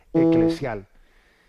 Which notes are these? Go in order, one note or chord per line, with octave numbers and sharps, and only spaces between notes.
E3